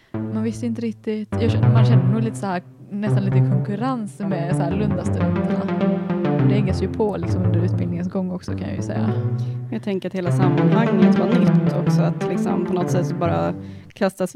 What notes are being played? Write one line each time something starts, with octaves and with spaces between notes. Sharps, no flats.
A2
G2
A2
B2
B2
C3
C3
B2
C3
D3
E3
D3
D3
F2
A2
G2
F3
G3
G3
F3
G3
F3
D3
C3
F2
A2
G2
A2
G2
F2
G2
A2
A2
B2
C3
D3
E3
G3
A3
G3
G3
F3
E3
D3
E3
G3
A3
G3
F3
D3
C3
D3
F3
G2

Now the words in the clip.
man visste inte riktigt, jag kände, man kände nog lite så här, nästan lite konkurrens med så här Lunda-studenterna. För det äggas ju på liksom under utbildningens gång också kan jag ju säga. Jag tänker att hela sammanhanget var nytt också, att liksom på något sätt bara kastas